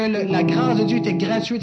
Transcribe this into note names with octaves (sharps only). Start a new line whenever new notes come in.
G3
E3
C#3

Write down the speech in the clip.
la grâce de Dieu était gratuite,